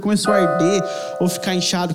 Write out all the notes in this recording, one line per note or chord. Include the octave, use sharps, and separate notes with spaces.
C5 D5 E5 F#5 D#6 F#6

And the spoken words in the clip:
começou a arder ou ficar inchado.